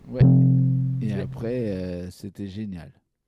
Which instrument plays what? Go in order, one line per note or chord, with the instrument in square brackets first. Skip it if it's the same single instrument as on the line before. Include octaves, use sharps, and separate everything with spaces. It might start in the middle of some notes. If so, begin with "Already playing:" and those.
[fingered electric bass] C3 F3 C4